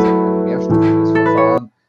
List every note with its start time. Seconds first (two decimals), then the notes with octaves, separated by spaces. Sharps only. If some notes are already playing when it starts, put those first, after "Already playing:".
Already playing: F#3 A3 E4 A4 B4
0.69 A2 E3 A3 E4
1.15 A4
1.26 B4
1.37 C#5